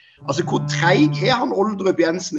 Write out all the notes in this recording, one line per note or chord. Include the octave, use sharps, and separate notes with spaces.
D3